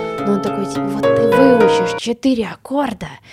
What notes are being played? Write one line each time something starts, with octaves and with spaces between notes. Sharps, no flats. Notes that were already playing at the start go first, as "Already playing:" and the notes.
Already playing: E3 A3 A4
C#3
C#3
C#3
A#2 C#5
F3 B4
D#4 A#4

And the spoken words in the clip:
Но он такой, типа, вот ты выучишь четыре аккорда,